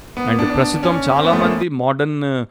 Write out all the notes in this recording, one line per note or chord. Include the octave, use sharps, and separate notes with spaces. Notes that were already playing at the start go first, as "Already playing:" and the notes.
B3
A#3
D4
D4
C#4
C4
B3
A3
A#3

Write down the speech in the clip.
అండ్ ప్రస్తుతం చాలామంది మోడర్న్